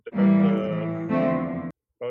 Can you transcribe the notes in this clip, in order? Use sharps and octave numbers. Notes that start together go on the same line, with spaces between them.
A2 E3 G3 A#3
A2 E3
E2 D3 F3 A3 C4